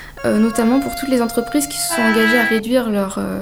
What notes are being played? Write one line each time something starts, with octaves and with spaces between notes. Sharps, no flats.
C#5 F6
F5
E4 G5 A5 F6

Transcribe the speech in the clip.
notamment pour toutes les entreprises qui se sont engagées à réduire leurs